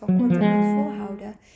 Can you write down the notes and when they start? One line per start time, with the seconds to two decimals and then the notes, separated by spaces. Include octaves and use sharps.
0.08 F#3
0.19 B3
0.30 F3
0.41 G#3